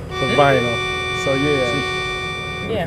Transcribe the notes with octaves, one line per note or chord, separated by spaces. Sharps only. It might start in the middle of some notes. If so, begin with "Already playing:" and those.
F#4 D6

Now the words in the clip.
for Mhm. vinyl. So yeah. Yeah.